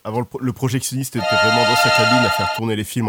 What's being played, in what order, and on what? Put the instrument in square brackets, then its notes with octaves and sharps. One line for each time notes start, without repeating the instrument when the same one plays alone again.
[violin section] D#5 F5 A5 F6